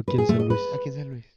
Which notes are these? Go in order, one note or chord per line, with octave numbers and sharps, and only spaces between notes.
B4
G#4
A3
D#5
B4